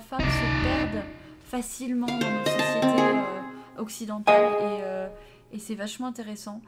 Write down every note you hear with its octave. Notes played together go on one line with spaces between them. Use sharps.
C2 C#4 D#4 D5
F2
F5
C5
D#5
A5
C4
G#4
G#4 D#5 G#5